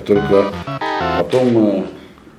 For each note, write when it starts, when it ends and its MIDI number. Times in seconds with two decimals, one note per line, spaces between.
0.16 0.32 38
0.16 0.32 78
0.33 0.49 63
0.33 0.49 71
0.33 0.49 74
0.53 0.62 41
0.67 0.77 49
0.67 0.77 76
0.81 1.00 63
0.81 1.00 67
0.81 1.00 69
0.81 1.00 80
0.81 1.00 82
0.81 1.00 83
1.00 1.20 40
1.00 1.20 60
1.00 1.20 65
1.00 1.20 66
1.00 1.20 69
1.00 1.20 76